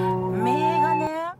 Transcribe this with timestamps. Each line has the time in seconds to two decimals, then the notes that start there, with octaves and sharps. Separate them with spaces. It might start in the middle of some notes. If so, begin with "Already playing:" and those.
Already playing: B2 F#3 A#5
0.41 A5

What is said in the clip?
目がね